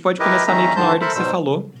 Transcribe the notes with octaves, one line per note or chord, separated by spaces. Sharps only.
E4 G4 A#4 B4 D#5
E2 D#3 C#4 D#4 E5 A#5
G#2 D3 D#3 C5 A5 G6
A4 A#4 C5 E5 A5 B5
G#2 B2 F#3 G3 C5 E6